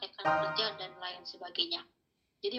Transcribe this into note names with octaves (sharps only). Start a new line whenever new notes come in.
D#5 G5 A#5 C6 D#6 F6